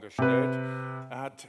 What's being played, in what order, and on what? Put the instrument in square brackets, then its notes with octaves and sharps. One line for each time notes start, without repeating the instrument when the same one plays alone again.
[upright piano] C3 B4